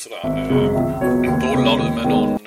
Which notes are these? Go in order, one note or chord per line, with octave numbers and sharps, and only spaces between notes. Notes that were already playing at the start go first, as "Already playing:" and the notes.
G#1 E5
F#2 C#3 G#3
C#2 E5
B2 F#3 B3 C#5
D#2
C#3 G#3 B3
D#2
D#3 G#3 B3